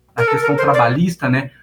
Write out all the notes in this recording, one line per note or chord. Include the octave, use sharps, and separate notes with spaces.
A#4
A4
A#4
C5
D5